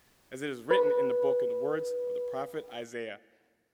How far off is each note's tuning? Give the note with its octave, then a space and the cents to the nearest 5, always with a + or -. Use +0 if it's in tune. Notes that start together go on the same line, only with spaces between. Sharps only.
B4 -10